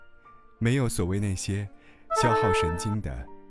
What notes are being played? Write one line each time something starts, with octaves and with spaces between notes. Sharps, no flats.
E5
A4
D#4
A4